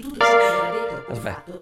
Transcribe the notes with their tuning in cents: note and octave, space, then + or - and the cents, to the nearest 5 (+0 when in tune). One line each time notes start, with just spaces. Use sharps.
A#4 +0 D5 +0 F5 -15